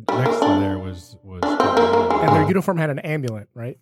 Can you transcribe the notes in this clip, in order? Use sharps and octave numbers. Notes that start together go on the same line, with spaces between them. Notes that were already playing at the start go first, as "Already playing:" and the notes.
G3
A#3
D4
D4
C4
A#3
A#3
G#3
G#3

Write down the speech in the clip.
to, next to there was was double olive. And their uniform had an amulet, right?